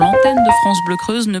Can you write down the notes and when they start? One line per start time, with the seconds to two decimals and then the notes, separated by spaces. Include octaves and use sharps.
0.01 G5
0.13 C5
0.25 G#5
0.37 F5
0.49 A#5